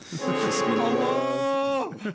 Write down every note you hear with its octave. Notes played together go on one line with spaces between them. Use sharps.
D3 F3 C4 G#4 C#5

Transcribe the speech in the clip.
det. Bismillah. Allah!